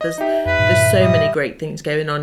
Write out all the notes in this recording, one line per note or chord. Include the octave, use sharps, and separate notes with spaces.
D#5
D#4 G4 E5
F2 B4 E5
G2 A#2 D#3
G3 D#5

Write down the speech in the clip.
There's there's so many great things going on.